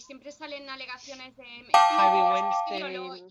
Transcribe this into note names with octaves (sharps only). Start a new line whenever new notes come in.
F5 G5 A5 D6